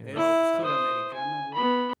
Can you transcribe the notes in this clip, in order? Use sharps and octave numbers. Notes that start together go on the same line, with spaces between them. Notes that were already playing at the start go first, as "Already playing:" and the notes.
E4
C5 D#6
G#5
B3 B5